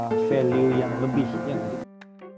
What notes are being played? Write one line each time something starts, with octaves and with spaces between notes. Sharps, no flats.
A#2 A4
F3
C2
C2
C4
A#2
F3
F3